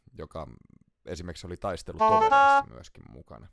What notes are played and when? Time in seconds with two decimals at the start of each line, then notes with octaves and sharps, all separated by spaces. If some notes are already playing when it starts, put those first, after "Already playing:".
2.00 A3
2.10 A3
2.21 A4
2.31 C#4